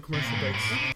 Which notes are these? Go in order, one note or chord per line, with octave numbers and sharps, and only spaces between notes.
C3
A#2
G2
A2
C3